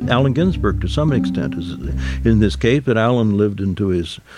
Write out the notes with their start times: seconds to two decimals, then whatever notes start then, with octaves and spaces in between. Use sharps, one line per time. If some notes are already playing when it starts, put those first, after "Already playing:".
0.01 F2 C#3 B3
0.41 C2 G2
1.08 F#3 C4
1.84 C2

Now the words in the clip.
Allen Ginsberg, to some extent, is in this case, but Allen lived into his